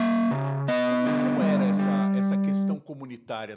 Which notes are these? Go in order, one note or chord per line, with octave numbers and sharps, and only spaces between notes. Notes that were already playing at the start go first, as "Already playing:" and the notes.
Already playing: A#3 E5
C#3
B3 D#5
D3
G3
G3